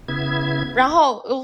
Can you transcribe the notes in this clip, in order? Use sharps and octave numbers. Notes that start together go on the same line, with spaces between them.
C#3 B3 E4 G#6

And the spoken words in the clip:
然后，